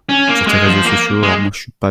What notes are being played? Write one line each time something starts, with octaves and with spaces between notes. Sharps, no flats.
C#4
A#3
G#3
F3
A#3
G#3